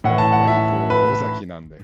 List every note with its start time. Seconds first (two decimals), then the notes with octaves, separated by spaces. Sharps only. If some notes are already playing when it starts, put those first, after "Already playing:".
0.04 A2 E3 F#5
0.18 A5
0.32 F#5
0.47 E5
0.90 B4